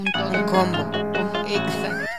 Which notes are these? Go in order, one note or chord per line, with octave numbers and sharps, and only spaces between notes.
G#5
A1 F#5
G#3 F#5
G#2 G#4
A1 F4
G#3 F#4
G#3 F#4
G#3 F4
A1 F#4
G#3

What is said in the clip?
un, combo. exacto,